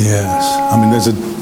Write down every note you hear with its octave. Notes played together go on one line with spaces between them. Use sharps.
C#4